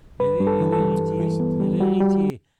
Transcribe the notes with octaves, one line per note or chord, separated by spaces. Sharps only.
G2 B4
G2
A4
E3
A4
G3
G2
E3
B3
G3
G3 F#4
G3